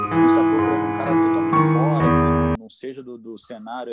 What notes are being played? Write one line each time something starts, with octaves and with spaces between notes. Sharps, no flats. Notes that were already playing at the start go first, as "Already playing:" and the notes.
Already playing: G#2 D#6
E3
G#2
E3
D#3 C#6
E2